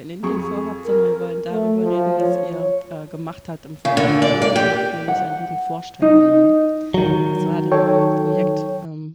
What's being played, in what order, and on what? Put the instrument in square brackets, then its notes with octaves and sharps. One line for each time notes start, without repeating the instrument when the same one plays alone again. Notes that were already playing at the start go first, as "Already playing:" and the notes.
[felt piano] F2 G#4 C#6
[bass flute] A#4
[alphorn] A3
F3
C#5
[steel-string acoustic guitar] C#3
D3
D5
D5
G4
[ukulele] F#5
D#4
[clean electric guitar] D#3 F#3
[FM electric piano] A4 C#5 G5